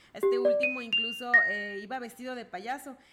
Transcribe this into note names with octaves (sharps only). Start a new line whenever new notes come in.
G4
D5
D#7
F7
A#6